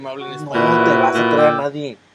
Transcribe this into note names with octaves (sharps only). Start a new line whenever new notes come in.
F#4
A#2 E4 F#4 B4
A#2
G5 D6 E6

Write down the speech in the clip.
me hable en español. No te vas a traer a nadie.